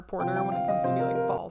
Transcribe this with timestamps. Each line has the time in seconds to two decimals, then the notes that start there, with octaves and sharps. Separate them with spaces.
0.20 C3 F3 C4 G5
0.36 G5
0.52 F5
0.68 D#5
0.83 C3 F3 C4 C5
0.99 A#4
1.15 A#4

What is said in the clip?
Porter when it comes to be like fall